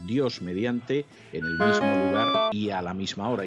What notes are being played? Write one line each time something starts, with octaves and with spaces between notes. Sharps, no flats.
F#6
G#3 F4
C#4 D#5 G#5
D6
A3